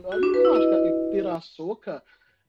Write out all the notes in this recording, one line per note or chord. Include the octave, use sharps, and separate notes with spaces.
F#4
D4
B4
E4
D#5